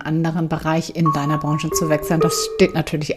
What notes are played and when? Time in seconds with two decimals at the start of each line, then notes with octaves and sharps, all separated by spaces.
1.06 C#6
1.72 G4
2.21 A4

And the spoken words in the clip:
anderen Bereich in deiner Branche zu wechseln. Das steht natürlich